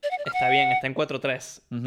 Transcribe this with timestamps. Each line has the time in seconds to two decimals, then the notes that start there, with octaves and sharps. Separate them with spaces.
0.03 D5
0.11 F#5
0.18 D5
0.26 F6
0.33 F#5